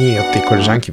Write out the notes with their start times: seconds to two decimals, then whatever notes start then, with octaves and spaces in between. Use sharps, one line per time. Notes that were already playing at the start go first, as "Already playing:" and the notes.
Already playing: F#5
0.16 B3 D4 F#4
0.55 A2 E3 A3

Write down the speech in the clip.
niej, od tej koleżanki